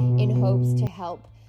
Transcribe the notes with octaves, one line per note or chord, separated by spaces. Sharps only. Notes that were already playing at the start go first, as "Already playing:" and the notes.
Already playing: B2
B2